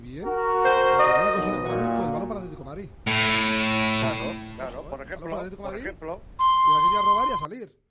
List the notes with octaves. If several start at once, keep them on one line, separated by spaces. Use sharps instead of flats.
F#4 A#4
C5
D#5
B1
A#2 F#4
A2
C6